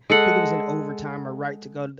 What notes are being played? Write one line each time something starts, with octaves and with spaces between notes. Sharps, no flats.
G#3 A4 F#5